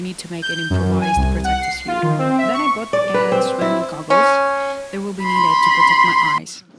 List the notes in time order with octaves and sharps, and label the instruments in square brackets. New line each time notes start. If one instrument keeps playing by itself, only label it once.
[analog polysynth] G6
F#2
G#5
C2
F#5
C7
F4
D#3
C4
E5
C#6
[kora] D5
B4
C4
E4
[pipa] C#4
[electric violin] B5 C6